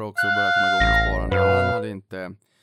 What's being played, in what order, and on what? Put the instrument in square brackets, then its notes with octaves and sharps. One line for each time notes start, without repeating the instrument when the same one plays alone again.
[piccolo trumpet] F5 [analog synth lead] F#6
[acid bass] A1 [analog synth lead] A#6
[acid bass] F#2 [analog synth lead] B4 [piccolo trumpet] F5